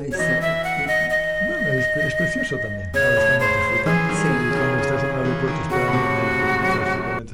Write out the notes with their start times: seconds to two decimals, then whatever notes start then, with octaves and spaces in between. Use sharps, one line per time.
0.11 C#5
0.14 F#3
0.18 E3 D#5
0.41 E5
0.64 F#5
0.88 D#5
1.10 D#5
2.94 C#3 C#5
3.17 A2
3.40 C#3 C5
3.86 E3 G#4
4.09 D#3
4.51 C#3
4.55 D#3
4.79 C#3
5.25 E3
5.48 D#3
5.70 C#3 F#4
5.87 A2
5.93 C3
6.17 A2
6.39 G#2
6.62 F#2